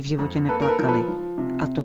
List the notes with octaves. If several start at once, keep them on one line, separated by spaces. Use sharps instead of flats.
F2
A#3 A4 B4
A#4
A4 B4
F3
A4 B4
F3
C3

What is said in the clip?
v životě neplakali, a to